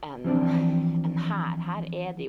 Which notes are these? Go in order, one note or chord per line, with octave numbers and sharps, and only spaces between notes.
E3 F3 C4 D4